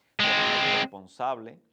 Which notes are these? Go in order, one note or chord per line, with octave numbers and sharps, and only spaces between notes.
G#3 C4